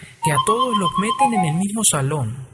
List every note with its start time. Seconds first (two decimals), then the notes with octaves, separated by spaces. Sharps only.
0.22 A#5
0.35 C6
0.47 C#6
0.58 C6
0.71 C6
0.83 C6
0.95 C#6
1.07 C6
1.19 G#5
1.35 F#5